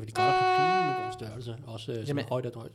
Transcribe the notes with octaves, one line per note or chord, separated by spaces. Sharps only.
F#4